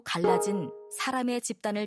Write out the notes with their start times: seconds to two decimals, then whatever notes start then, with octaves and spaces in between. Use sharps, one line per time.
0.24 G#4 A#4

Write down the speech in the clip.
갈라진 사람의 집단을